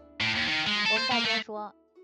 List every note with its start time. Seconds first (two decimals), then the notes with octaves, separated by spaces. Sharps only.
0.21 A2
0.36 D#2
0.47 D#3
0.67 G#3
0.86 A4
0.98 C5
1.12 A#3
1.25 A3